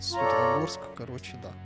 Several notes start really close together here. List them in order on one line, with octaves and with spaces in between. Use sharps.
F4 A#5 C#5 A4 D5